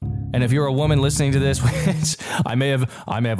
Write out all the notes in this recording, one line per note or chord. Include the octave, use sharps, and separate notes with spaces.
E1 C#2 G#2
C3 G#3 B3
C#2 G#2 B2 D3
E2 D3 F#3
D2 B2
D#3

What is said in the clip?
And if you're a woman listening to this, which I may have, I may have